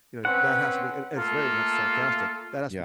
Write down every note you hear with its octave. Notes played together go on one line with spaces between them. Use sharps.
C4 C#4 B4 F#5
A3 A#3 F4 A4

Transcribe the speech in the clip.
You know, that has to be. it's very much sarcastic. That has to yeah.